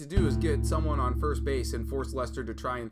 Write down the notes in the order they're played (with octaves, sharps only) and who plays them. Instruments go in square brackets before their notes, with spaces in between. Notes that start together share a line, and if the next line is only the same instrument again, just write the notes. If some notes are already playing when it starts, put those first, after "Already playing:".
[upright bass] C#2 A2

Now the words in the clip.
to do is get someone on first base and force Lester to try and